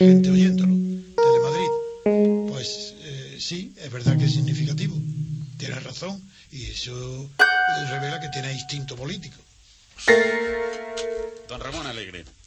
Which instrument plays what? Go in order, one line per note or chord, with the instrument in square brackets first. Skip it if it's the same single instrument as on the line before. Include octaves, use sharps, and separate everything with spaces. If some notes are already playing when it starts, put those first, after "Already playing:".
[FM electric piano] F#3
A#4
G#3
[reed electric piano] B2 D3 D#3
[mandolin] F#5 G6
[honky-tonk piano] A3 A#3 A#4 A6 A#6 C7